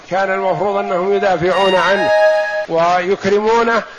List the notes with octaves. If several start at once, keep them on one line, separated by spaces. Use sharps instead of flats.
F5
A#5
D#5 G#5